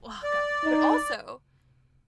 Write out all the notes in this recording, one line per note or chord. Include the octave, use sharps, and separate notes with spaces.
D5
D#4